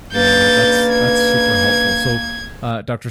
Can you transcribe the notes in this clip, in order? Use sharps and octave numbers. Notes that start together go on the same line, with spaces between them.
C#3 A#3 D4 B4 G6 A6
G#6